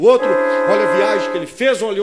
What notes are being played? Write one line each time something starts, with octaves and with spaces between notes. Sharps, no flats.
C#4 D4 E4 G#4 C5